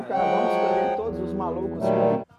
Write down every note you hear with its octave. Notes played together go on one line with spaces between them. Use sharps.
F3 F#3 G#3 C#5 F#5 G5
E2
A#2 D#3 F#3 G3 A3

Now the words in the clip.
O cara, vamos prender todos os malucos com